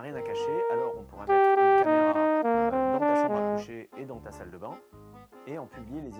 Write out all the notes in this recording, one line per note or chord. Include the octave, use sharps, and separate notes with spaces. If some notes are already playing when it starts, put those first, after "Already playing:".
A#4
G4
G4
D#4
D#4
A#3
C4
D4
G#3